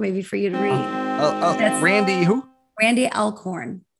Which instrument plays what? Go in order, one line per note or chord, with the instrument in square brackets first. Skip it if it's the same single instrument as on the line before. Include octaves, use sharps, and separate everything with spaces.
[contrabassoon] G#1 [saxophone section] C4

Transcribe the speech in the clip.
maybe for you to read. Uh, uh, that's- Randy, who? Randy Alcorn.